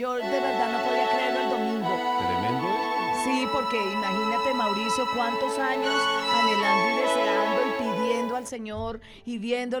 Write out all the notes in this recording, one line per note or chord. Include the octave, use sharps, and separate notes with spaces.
C#4 F#4 A4 E5 A5
B3 E4 A4 F#5 B5
A5 C#6
A3 C#4 A4 B5 E6
A3 C#4 A4
C#6 F#6
B5 E6
C#4 E4 A4 A5 C#6
B4 E5
C#5
B4